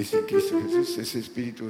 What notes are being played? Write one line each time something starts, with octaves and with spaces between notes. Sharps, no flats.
A4
G4
E4
F4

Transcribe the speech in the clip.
es en Cristo Jesús, ese espíritu